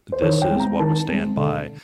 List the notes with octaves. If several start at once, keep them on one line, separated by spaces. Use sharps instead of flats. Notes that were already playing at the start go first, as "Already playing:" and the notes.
C5
D#3 C#5
G5
G#3
C4 A#5
D#3 A5
G#3 C4
D3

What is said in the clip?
This is what we stand by.